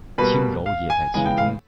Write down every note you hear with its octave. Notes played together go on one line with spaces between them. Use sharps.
B2 G3 A#3 B4
F5
G#5
C#3 E3 G#3 B3 G#5
G5
F5